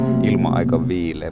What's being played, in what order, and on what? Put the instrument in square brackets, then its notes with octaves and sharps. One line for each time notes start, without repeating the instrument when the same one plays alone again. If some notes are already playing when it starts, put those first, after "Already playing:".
Already playing: [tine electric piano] C3 [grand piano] A3 A#3
[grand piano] F#3
B2
F#3
B2